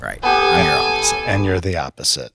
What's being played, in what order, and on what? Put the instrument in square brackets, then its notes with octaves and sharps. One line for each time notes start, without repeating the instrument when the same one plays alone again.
[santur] B3 G4 [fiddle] A4 G#5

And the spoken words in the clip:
Right. I'm your opposite. And you're the opposite.